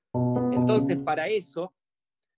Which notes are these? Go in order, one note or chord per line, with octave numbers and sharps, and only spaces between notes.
B2
B3
B2
C#3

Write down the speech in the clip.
Entonces, para eso,